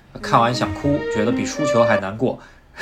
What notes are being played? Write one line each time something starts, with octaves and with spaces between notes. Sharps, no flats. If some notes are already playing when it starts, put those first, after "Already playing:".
G#3
D#4
A#4
C4
D5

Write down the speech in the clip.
看完想哭，觉得比输球还难过。